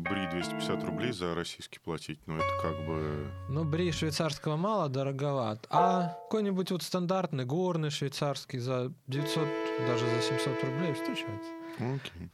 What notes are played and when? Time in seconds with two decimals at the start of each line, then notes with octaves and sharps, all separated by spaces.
0.06 C#5 D#5 G5
0.41 D#3 A3 E4 F5
2.39 F#2 C#5 C#6 C#7
5.75 A#4 B4 C#5 F5 A5
9.16 E4 A4 B4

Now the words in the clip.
бри 250 рублей за российский платить, ну это как бы... ну, бри швейцарского мало, дороговат. А какой-нибудь вот стандартный горный швейцарский за 900, даже за 700 рублей встречается. Окей,